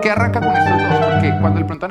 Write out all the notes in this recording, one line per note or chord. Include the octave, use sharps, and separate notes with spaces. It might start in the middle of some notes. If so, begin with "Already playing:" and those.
Already playing: A3 D#5
G2
D#3 F#5
G5
G2 A5
G5
D#3 F#5
E5
G2 F#5
G2